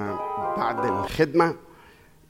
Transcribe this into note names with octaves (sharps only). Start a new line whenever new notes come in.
G#4 D#5 B5
A4 G5
F4 G4 C5
C#4
G3 B3 B4 E6
A#3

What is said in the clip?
بعد الخدمة آه،